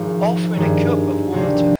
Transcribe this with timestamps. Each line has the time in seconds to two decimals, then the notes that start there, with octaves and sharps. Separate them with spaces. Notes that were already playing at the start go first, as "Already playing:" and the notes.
Already playing: G#1 G#2 F3
0.55 G#1 G2 D#3
1.32 D2 C3 F3 A#3 D4